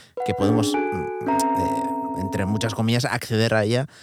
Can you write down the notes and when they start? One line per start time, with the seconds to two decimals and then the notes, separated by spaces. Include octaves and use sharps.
0.17 B4 F#5
0.40 C#4 D4 G#4
0.74 F#4 A4 G#5 F#6 D7
1.26 C4 C#4 A4 B4 E5 A#5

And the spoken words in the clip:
que podemos, mm, eh, entre muchas comillas, acceder a ella